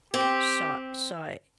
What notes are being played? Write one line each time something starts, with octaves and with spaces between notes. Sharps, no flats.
C4 G4